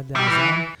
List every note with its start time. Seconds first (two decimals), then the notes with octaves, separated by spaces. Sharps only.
0.16 G3
0.27 E3